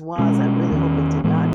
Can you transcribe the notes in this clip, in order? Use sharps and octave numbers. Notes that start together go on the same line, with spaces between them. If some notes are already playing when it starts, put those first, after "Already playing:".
B2 G#3 C#4
E2 D#3 A3 C#4
A2 E3 G#3 B3